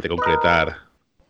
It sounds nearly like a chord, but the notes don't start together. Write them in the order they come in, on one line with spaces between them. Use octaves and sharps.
B4 D#5 A#4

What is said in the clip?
de concretar